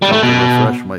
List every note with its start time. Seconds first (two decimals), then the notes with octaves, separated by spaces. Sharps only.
0.02 G3
0.12 A3
0.23 B2